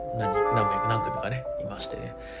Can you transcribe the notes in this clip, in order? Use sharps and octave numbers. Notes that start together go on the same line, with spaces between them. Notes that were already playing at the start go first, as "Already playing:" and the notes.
A4
G#4
D4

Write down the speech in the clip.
何、何名、何組かね、いましてね、